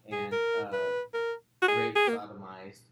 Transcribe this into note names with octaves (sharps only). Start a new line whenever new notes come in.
G#4
A#4
B4
A#4
F#4
G#4
G#4
A#3